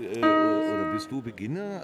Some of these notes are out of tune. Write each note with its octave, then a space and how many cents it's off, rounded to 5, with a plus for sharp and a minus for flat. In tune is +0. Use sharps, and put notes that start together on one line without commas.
D#4 +15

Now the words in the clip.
äh, oder bist du Beginner?